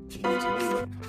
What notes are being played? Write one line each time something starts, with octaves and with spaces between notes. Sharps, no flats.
B3 F4 B5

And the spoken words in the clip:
un segundo,